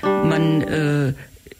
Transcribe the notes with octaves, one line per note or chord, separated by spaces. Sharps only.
G3 D4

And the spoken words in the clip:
Man äh,